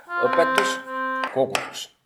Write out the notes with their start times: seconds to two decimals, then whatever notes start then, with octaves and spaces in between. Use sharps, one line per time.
0.09 F4
0.25 C4
0.85 C4